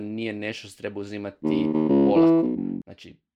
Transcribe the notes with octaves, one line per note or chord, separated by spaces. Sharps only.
D#2
D#2
C#2
E3
B1
F#1